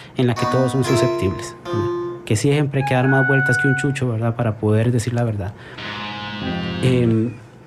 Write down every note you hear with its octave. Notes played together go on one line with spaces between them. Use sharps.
B3 D#4 F#4
F4 G#4 A#4 E5
F3
G#5
F#5
G#2
F2 C3 G4